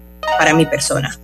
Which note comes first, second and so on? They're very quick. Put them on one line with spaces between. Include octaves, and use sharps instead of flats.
D#5 A#5 F#5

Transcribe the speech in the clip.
para mi persona.